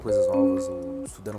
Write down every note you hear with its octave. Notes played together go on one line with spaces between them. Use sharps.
C5
C#4